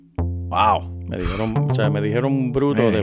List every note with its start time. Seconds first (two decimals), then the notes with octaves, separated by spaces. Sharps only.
0.18 F2
1.56 D3
1.69 C3
1.84 D3